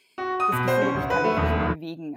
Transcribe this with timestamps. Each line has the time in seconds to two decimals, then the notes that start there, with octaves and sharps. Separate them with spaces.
0.18 F#4
0.40 D#6
0.52 B2
0.68 C5
0.82 C#4
0.94 D2
1.10 B4
1.24 A3
1.37 D#1
1.60 B1